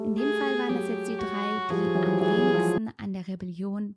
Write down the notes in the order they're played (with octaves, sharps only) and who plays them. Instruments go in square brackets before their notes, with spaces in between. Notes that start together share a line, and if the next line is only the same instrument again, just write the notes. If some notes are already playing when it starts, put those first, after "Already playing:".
Already playing: [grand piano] G3 A3
[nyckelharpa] G#4
[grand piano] F#3 G#3 [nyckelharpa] G4
[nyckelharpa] F#4
[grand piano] F3 G3 [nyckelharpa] G#4
[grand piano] E3 F#3
G3
[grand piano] E3 F#3 [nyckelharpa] G#4
[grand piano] G3
F#3 G#3
F3 G3